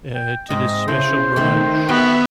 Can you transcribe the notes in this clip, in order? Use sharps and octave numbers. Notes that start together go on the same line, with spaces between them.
G5
D#2 G#2 C3 D#5
C#3 E4 A4 C5
D#3 A3 C4
B3 F#4 G4 E5